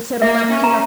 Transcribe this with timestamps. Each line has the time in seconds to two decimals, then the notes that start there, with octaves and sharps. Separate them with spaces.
0.21 A#3 E5
0.50 C#4
0.64 A#5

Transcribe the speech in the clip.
ser más que una